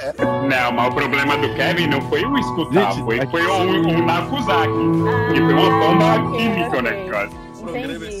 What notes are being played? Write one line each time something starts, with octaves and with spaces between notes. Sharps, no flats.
B2 C#5
B2
A2 A5
E3
B2
C#6
B2 B5
B2
A2 C#6
E3
B2
A2 C#6
E3
A2
E3
A2 C#6
C#6
B5
E3
B2 C#6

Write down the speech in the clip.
Não, mas o problema do Kevin não foi o escutar, Gente, foi, aqui- foi um, um Nakuzaki. Ah, Porque foi uma bomba ok, química o ok. negócio. Programa é Entendi.